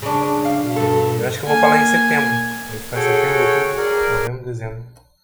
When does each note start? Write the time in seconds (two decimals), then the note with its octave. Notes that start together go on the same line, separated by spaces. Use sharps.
0.02 C#3 D4
0.45 F5
0.76 G2 A4
1.45 A#3 G#5
2.95 F#4 G#4 A4 C#5 G5
3.78 G#4 A#4 D5